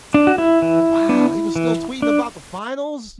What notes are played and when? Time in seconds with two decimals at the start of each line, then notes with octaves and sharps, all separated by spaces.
0.14 D4
0.27 F#4
0.38 E4
0.62 E3
1.09 B3 D4
1.56 E3
2.02 D4